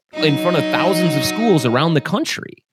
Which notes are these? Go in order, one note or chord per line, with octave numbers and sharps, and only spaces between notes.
F#3 D#4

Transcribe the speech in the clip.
in front of thousands of schools around the country?